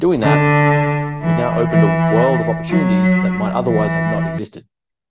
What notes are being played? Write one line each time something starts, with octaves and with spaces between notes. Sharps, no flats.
D3
E3
E3
F#3
E3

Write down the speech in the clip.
doing that, you've now opened a world of opportunities that might otherwise have not existed.